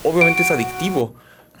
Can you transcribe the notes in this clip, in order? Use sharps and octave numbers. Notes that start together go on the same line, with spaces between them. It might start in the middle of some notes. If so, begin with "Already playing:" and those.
F#4 D7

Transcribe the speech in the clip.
Obviamente es adictivo.